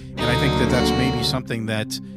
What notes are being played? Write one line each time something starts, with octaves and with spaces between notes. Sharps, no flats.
D2 D3 F#3 A#3 D#4
F#4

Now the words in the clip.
And I think that that's maybe something that